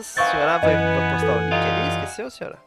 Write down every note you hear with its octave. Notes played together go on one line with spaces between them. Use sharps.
D#3 E3 C4 F5 F#5 G#5 C#6 A6
F#2 E3 B3 D#5
A4
G3 D#4 F4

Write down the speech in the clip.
A senhora vai, vai postar o link ali? Esqueceu, senhora?